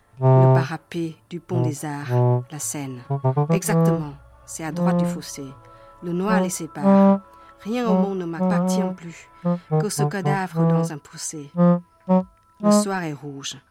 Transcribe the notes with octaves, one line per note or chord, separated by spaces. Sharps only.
C3
B2
B2
C#3
C3
D3
E3
E3
F3
F#3
G3
F#3
F#3
F3
F#3
F3
D#3
D3
D3
E3
F3
F#3
G#3